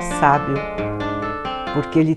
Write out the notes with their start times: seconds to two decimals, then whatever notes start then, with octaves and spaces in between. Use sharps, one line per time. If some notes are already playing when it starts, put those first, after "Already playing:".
Already playing: F3 A3
0.11 D4
0.33 A4
0.56 G#3
0.78 G#2
1.00 D4
1.22 A4
1.45 C4
1.67 F4